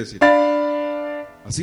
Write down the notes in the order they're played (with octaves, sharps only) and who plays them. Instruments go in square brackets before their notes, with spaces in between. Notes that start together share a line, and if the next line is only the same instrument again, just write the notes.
[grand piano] D4 D5 F5 B5 A6